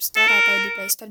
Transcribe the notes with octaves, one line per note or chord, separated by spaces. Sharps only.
A4
A#4